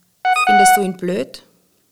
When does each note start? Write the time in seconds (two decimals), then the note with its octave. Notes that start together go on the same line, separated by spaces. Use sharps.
0.25 F#5
0.36 D#6
0.47 F#5